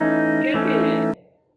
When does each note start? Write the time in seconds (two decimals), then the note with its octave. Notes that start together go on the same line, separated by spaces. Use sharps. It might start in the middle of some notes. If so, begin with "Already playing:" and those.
Already playing: E3 A3 C#4 D#4
0.54 E3 A3 C#4